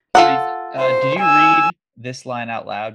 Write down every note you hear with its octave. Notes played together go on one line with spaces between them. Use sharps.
F4 A4 F#5
C5
G#5 E6